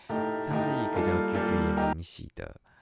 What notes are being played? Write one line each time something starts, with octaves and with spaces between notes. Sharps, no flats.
A2 A3 D#4 G4 A#4
A2 A3 D#4 G4 A#4
G3 A#3 F4 A4
G3 A#3 F4 A4
D#4 G4 A#4